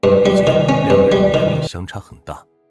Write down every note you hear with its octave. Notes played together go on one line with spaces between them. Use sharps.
G2
G3
D#3
C#4
G2
G3
D#3